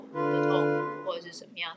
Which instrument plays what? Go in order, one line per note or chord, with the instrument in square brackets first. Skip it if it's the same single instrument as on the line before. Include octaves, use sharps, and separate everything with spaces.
[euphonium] D3 [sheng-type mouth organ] F4 B4